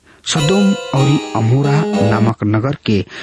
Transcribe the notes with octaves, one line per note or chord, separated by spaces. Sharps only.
F4 B4 C5 B5
D#4 G4 G#4
G#3
G2 G3 G#3